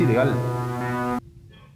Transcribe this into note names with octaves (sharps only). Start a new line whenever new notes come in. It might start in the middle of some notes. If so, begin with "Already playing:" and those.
Already playing: B2
B2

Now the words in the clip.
ilegal.